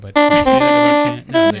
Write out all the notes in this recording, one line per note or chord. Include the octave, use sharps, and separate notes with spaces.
D4
D4
C4
D4
E4